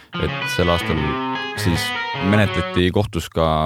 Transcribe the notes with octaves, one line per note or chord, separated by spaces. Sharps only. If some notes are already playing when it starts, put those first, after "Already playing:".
F3
C#3
B4
B3
A2
C3
G#4
G#2
B3
A#4
C#3
F#3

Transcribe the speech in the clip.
et sel aastal siis menetleti kohtus ka